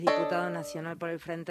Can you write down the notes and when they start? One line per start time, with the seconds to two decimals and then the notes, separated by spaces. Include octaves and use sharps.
0.07 D4 A4 C#5 D#5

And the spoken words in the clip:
diputado nacional por el Frente